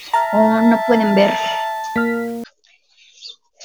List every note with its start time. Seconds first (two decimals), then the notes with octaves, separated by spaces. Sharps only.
0.14 E5 A5 A#5 F6
1.96 A#3 F6 B6